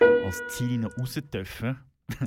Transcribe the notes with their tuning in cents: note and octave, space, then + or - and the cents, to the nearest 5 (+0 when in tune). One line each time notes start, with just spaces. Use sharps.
B4 -35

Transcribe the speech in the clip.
als Ziel noch raus dürfen